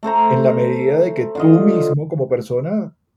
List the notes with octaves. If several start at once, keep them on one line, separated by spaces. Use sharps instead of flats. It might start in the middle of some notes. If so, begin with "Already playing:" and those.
A3 A4 C5 A#5
D3 F4 D#5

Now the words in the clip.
en la medida de que tú mismo como persona